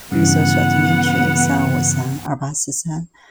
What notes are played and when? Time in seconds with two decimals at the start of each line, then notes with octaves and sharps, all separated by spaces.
0.12 G2 C#3 E3 B3 F#5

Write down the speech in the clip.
或搜索钉钉群三五三二八四三。